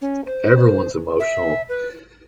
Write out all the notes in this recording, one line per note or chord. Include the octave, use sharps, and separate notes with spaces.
C#4
C5
E5
B4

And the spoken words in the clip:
Everyone's emotional.